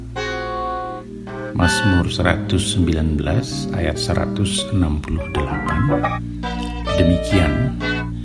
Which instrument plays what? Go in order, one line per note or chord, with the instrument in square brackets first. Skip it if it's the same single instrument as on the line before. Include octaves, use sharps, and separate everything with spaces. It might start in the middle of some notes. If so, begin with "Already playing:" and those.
[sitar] C4 F#4 G#4
G#2 C3
[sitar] C4 C#4 G4 [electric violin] A5 F#6
[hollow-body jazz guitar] G#2
A3
C#3
C#3
F4
G4
G3
C#5
[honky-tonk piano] C#5 D7
F#4 G#4 C5
D#2 D3 F6 B6
C6 E6 G#6
B3 D4 F4 B4 D5 F#5
D#5 G5 G#5 D6 A#6 C#7
[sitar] A#3
A4 D5 D#5
E4 G4
G#3 B3 F#4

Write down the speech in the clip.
Mazmur 119 ayat 168. Demikian